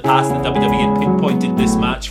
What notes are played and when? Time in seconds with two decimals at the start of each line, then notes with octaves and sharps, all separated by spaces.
0.04 C#3 E4 G#4
0.29 E2
0.55 G#3 G#4 B4
0.80 G#3
1.06 F#3
1.31 B3
1.57 A2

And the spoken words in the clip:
past that WWE had pinpointed this match